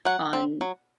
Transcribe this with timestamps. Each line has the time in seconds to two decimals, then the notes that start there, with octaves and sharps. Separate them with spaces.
0.05 F#3 F#5
0.33 C4
0.61 F#3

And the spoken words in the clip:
on